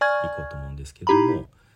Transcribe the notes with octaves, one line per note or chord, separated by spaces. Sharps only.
D5 G#5 C#6 F6 G#6
D#4 E4 G4 A#5 B5